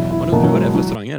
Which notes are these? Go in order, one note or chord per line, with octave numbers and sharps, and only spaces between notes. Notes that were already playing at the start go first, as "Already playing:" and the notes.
Already playing: E2 B2 F#3 E4
E4
E2 B2 F#3 A#3
F#3
G#3
E3 F#3